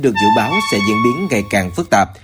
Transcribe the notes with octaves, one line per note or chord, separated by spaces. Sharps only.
A5
C#6